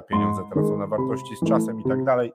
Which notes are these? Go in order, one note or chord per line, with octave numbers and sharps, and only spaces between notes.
G#2 C6
D#3 G#3
C3 B5
E3 A3
C3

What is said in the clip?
pieniądze tracą na wartości z czasem i tak dalej.